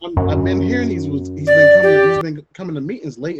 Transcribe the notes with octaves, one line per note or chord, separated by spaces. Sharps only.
F#2
D5
G4